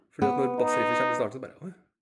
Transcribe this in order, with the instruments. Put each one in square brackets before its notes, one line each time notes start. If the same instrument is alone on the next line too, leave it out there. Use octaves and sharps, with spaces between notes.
[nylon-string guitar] B3
[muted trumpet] D#4